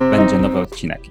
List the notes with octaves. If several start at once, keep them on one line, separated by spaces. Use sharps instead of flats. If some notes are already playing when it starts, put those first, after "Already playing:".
Already playing: C3 C4
D#4